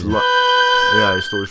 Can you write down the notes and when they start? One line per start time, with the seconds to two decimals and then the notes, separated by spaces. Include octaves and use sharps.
0.14 B4 G6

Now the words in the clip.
ze. Ja, historisch